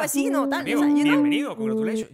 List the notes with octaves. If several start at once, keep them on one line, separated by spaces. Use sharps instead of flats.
C#4
D4
A3